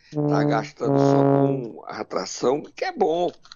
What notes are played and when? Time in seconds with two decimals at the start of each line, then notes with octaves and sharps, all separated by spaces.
0.14 D3
0.86 C#3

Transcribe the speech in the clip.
está gastando só com atração, que é bom